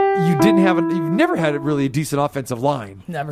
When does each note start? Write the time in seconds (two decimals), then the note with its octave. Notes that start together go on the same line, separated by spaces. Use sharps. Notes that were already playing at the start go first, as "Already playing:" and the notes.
Already playing: G4
0.39 E4